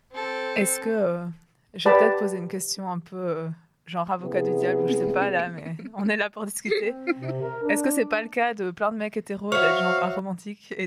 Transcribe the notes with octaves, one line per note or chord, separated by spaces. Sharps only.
C4 A4
G4 B4 D5 A5 B5
C3 B3 E4 G#4
C4
C3
A#4
D4
F#4 C5 C#5 E5 F5 C#6 F6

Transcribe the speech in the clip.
Est-ce que je vais peut-être poser une question un peu genre avocat du diable ou je sais pas là, mais on est là pour discuter. Est-ce que c'est pas le cas de plein de mecs hétéros d'être genre aromantiques et